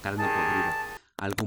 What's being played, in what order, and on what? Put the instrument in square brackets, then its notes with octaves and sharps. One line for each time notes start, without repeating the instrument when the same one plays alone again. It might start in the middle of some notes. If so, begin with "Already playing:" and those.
[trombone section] D#3 G3 G#4 [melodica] A5